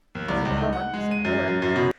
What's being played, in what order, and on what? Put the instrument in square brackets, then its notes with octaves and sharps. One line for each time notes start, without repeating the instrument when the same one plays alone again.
[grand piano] D#2
C2
C#2
D#4
F#5
G#3
D#7
F#2
F#2
F#2
B2